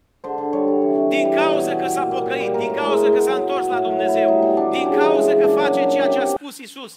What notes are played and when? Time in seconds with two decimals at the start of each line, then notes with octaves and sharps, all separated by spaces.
0.24 D3 C5
0.38 D3
0.53 G3 C#5
0.68 D3
0.82 E3
0.96 C3
1.11 E3
1.25 G3
1.40 B2 C#5
1.53 B2
1.68 B2
1.82 B2
1.97 A#2
2.11 A#2
2.26 A#2
2.40 G3
2.54 A2 A#4
2.70 A2
2.84 G#3
2.98 G#3
3.13 B2
3.28 F#3
3.41 F#3
3.56 B2
3.71 A2
3.85 F#3
3.99 F#3
4.09 E4
4.14 A2
4.28 G3 D#4
4.42 B2
4.57 G3 D4
4.71 B2
4.86 C#3
5.01 E3
5.15 G#3
5.29 C#3
5.44 A#2 D4
5.58 F#3
5.73 F#3
5.87 F#3
6.01 C3 G4
6.15 C3